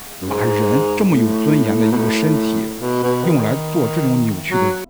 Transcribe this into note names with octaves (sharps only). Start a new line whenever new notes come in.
F#2
G#2
A2
B2
A2
B2
B2
D#3
F#3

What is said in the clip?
把人这么有尊严的一个身体。用来做这种扭曲的、